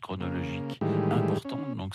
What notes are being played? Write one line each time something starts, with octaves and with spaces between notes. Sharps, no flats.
C#3 A#3
A2 D#3 E3 G3 G#3
C#4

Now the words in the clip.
chronologique importante. Donc